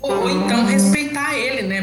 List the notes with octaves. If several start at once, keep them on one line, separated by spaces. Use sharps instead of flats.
G3
F#3
F#3
G3
A#3
G3
G3